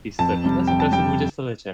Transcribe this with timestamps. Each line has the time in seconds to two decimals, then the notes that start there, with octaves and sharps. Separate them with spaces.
0.19 F2 A5
0.44 C3 G3
0.67 F2 G5
0.80 A5
0.92 C3 G3 G5